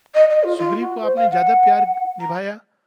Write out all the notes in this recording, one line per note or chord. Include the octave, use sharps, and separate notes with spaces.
D#5
D#5
F4
F4
F#4
C5
F5
F#5
A#5